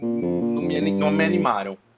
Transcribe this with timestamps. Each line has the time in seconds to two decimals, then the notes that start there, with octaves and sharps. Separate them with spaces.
0.02 A#2
0.22 F2
0.41 A#2
0.61 F2
0.81 G2